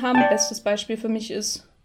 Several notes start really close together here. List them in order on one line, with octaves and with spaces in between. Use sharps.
A5 G5 D5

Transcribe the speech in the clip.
haben. Bestes Beispiel für mich ist